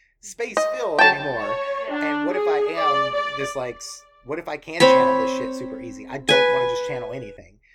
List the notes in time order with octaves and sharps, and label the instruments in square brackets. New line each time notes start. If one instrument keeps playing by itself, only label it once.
[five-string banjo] D#5
[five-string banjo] F#3 G5 [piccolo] A5
[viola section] C#5
D4
G#4
D5
D5
[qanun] C4 C5 C#5 B5
B4 G#5